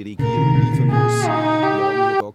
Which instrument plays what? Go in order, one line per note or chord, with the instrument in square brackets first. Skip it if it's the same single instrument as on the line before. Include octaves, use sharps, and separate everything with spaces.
[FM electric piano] A#2 C#3 [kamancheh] A#4
[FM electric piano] C3 D#3
D#3
A#2 C#3
C3 D#3
[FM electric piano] A#2 C#3 [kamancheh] G#4
[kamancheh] D#4
G4